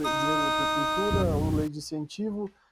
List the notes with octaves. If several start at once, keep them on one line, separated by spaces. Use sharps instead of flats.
D#4 D#6
E1 B1 F#2